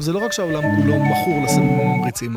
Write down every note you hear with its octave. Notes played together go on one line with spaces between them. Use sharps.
D5
G#2 G#3 D4 D5
F#5
D3 F#3 B3 D4